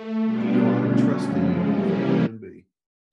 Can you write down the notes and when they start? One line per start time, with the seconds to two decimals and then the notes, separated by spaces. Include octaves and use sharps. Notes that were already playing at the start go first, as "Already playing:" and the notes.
Already playing: A3
0.23 B2 G3 B3 D4 F4
0.71 D3 F#3 A3 C#4
1.19 F#2 C#3 F3 G#3
1.67 C3 E3 G3 A#3 C#4